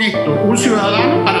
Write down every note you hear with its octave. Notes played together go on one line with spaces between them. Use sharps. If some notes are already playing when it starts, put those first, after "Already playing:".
A2 D5
F3
G4
F3
G4
A2
A2 D5
F3 F4
F3 A4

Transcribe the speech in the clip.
esto? Un ciudadano, para